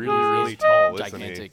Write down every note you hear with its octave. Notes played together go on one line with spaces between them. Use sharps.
G#4
D#5